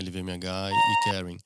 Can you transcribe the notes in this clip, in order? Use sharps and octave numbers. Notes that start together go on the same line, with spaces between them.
A#5